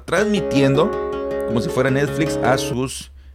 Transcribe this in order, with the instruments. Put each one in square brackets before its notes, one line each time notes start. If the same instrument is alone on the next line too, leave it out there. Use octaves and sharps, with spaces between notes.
[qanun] G#3
C#4
G#3
F#4
G#3
C#4
G#3
F#4
A4
G#3
C#3
D#4
A4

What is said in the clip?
transmitiendo como si fuera Netflix a sus